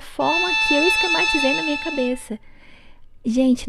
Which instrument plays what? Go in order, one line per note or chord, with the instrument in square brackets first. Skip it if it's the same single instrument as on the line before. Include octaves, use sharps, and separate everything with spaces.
[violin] A5 E6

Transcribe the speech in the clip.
forma que eu esquematizei na minha cabeça. Gente,